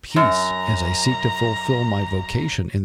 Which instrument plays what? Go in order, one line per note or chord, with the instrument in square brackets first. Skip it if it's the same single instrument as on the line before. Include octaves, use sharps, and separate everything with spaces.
[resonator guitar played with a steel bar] F#2 [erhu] A#5